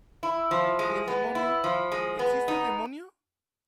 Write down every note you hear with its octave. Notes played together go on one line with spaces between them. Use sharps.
E4
F3
G#3
B3
E4
F3
G#3
B3
D#4